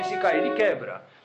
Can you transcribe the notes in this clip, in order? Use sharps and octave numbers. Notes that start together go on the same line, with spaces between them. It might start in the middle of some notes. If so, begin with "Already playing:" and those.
Already playing: F#4
D#4 G#4 C#5 F5